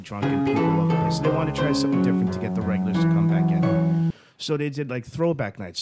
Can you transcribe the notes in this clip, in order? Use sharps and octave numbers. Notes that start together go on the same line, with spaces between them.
C#3 G#4
G#4
E3 A4
C#2 A4
C#2 C5
C#3 C5
F#3
F#2
F#2
E3
F#2
E3 C#5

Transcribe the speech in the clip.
drunk and puke all over the place. So they wanted to try something different to get the regulars to come back in. So they did like throwback nights.